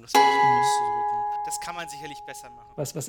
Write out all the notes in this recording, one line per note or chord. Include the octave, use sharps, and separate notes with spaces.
G#4 B5